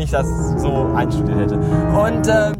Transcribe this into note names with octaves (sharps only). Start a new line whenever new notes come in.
G#4
E3 A#4
D#2 G#4
D#2 G4
C#3 E4
G#2
D#3
G#2
D#3
E3 D#4
D#2
D#2
C#3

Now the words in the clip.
ich das so einstudiert hätte. Und äh,